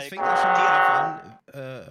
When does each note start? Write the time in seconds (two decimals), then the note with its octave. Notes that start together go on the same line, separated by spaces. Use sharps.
0.19 A1 E2 F#3 G5